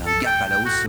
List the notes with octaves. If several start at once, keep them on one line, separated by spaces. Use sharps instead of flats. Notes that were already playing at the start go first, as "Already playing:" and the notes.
A4
G5
G5
F#4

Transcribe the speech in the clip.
un gap à la hausse ce